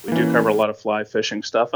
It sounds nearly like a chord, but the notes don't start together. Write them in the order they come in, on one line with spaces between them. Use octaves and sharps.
A#3 E3 C#4